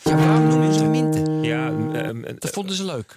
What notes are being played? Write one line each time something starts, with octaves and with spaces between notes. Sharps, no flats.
D#3